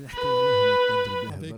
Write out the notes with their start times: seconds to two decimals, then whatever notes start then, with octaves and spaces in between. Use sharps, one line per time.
0.14 B4